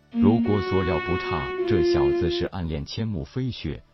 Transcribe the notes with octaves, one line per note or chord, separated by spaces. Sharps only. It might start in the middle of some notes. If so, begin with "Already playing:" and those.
A#3
F#4
F4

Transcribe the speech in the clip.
如果所料不差，这小子是暗恋千木飞雪。